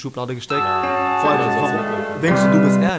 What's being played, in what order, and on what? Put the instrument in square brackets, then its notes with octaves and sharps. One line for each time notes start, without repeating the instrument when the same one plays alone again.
[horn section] F#4 G#4 A5 [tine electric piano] E6
[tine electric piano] C#4
G#3
[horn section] G2 A3 F4
[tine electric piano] C3 G3 [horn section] G#3 F4 B4